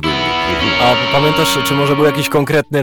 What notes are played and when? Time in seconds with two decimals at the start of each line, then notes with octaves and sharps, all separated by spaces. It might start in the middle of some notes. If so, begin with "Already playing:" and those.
0.04 B3 E4
0.60 C#4 A#4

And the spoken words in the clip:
dumni. A pamiętasz, czy może był jakiś konkretny